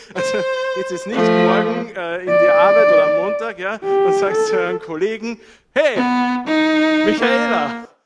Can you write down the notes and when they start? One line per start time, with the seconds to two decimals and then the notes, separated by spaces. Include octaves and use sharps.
0.16 C5
1.12 F3 A3
2.29 D5
3.84 G4
4.31 A4
5.95 B3
6.47 D#4
7.20 A#3